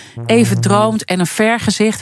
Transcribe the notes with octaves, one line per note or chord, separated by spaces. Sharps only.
A#2